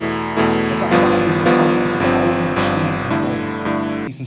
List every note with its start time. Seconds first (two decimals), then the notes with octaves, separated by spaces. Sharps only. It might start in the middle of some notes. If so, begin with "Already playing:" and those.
Already playing: E2 B2 A3 E4
0.37 E2 B2 A3 E4
0.91 G1 G2 F3 B3 F4
1.46 G1 G2 F3 B3 F4
2.00 G1 G2 F3 C4
2.56 G1 G2 F3 C4
3.10 G2 D3 A3 E4
3.65 G2 D3 A3 E4